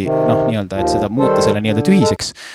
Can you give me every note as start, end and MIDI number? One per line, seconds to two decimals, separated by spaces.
0.04 0.49 48
0.04 0.49 51
0.75 1.02 39
0.75 1.02 53
1.19 1.52 51
1.19 1.52 55
1.19 1.52 69
1.19 1.52 72
1.64 1.99 50
2.01 2.10 56
2.01 2.10 69